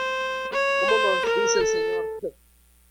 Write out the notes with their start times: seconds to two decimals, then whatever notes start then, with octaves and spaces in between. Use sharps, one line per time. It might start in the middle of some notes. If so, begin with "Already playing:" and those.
Already playing: C5
0.52 C#5
0.88 C5
1.25 A#4
1.61 A4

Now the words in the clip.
¿Cómo nos dice el Señor?